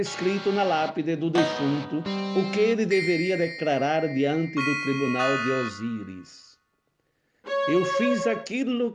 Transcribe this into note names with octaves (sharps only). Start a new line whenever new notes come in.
G3 C#4
G#2 F#3 B3 D#4
G3 C4
A#6 C7 D7
C#6 F6 A#6 B6 D#7
C#6 D#6 F#6 A6
C#5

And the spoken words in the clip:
escrito na lápide do defunto o que ele deveria declarar diante do tribunal de Osíris. Eu fiz aquilo